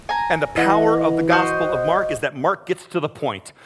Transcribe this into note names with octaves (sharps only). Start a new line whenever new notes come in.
G#5 A#5
E3 D#5 F#5
F#4 C5 D#5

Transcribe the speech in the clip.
and the power of the Gospel of Mark is that Mark gets to the point.